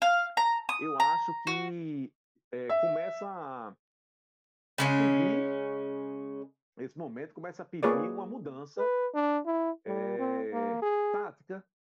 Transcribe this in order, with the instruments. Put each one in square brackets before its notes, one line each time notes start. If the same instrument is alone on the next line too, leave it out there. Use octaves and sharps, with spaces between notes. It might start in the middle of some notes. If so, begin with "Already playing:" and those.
[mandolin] F5
A#5
D#6
A#5
F#4
[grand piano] E5
[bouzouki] C#3 G#3 C#4
[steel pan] A#3 F4 G#4 B4 C#5 D5
[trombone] B4
D4
E4
G3
C4
A#3
G#4